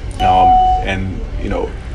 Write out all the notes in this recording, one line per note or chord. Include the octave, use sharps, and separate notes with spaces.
F#5